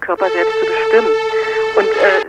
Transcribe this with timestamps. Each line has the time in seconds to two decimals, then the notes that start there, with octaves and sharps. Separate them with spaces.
0.16 A4
1.89 G#4